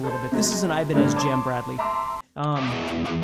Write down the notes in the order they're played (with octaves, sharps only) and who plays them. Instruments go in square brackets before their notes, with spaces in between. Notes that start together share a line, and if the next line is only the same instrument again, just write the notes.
[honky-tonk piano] A4 C5
C3 F#3 G#3
G2 D3 G3 A3 D4 E4
C#5 A5 C6 D6 D#6
E5 A5 A#5 C6 D6 E6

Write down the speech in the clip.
little bit. This is an Ibanez Gem Bradley. Um,